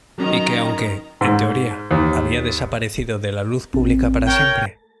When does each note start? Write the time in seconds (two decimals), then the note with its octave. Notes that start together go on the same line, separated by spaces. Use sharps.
0.18 D#3 F#3 C#4 D#5 A#5
1.21 G#2
1.91 D#2
3.74 A1 C4
4.27 A#4 C#5 G5